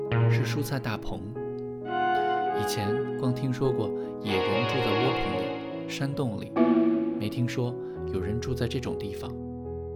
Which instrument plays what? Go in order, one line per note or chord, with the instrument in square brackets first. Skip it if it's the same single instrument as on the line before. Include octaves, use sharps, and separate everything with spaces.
[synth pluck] A#2
[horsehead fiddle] F4 F#5
G#4
[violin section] D4 F#4 G#4 A#4 C5
[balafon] A#3 B3 E4 F4 B4 E5